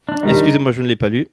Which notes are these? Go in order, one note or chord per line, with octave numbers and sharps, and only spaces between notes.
D4
D#3 G3 D4 D#4
D#4